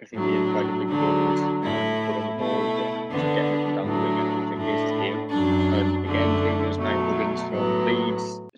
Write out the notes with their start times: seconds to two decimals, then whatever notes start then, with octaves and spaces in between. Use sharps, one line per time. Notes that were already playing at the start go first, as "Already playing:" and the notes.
0.14 A2 F#3 D4
0.88 D3 F#3 D4
1.62 A2 A3 E4
2.35 B2 A3 E4
3.09 D3 B3 D4
3.82 A2 F#3 D4
4.55 A2 A3 D4
5.29 F#2 F#3 D4
6.03 F#2 D3 A3 D4
6.76 B2 F#3 A3
7.50 A2 F#3 B3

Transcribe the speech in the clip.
I think he is quite a big build, um, good on the ball, but just getting up and down the wing, I don't think is his game. Um, again, rumours Niall Huggins from Leeds